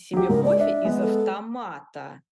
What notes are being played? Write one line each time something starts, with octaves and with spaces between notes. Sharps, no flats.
F#3 F#4 G4
G#2 C#3 A#4
G#3 D5
D4 E5
G#3 B3
A4